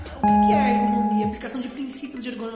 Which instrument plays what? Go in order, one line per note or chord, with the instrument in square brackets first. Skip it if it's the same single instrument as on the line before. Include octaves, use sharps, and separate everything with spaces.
[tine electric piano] G#3 G#5